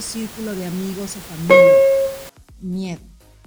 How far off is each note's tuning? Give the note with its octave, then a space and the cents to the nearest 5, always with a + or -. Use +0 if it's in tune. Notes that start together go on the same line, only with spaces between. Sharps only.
C#5 -35